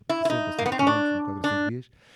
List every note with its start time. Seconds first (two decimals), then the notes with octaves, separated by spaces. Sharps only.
0.09 E4
0.25 E4
0.30 D#4
0.58 A#3
0.66 B3
0.72 C4
0.79 C#4
0.87 D4
1.44 D4